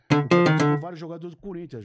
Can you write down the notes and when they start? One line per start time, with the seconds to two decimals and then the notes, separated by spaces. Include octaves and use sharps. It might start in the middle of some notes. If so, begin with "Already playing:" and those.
0.11 D3
0.31 F3
0.46 D#3
0.60 D3